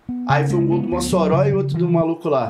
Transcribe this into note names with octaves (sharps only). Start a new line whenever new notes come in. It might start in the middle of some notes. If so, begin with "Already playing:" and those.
B3
C#3
G#3
B3
D2
F#3
C#3
C#3
E3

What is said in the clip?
aí foi um gol do Mossoró e outro do maluco lá.